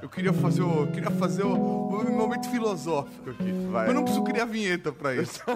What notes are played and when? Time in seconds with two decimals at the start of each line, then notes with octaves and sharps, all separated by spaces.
0.17 F#3
0.27 E3
0.38 C#3
0.47 E3
1.09 F#3
1.45 B3
1.55 G#3
2.02 B3
3.40 F#3
3.87 B3
4.10 G#3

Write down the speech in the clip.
eu queria fazer o. eu queria fazer o, o momento filosófico aqui. Vai. Mas não preciso criar vinheta pra isso.